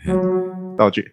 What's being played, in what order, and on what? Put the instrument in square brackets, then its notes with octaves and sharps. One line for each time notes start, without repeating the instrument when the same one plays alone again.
[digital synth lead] F#3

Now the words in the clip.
道具。